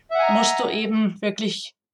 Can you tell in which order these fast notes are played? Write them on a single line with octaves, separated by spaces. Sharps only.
E5 F#5 G#5 A#5 D#5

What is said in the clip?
musst du eben wirklich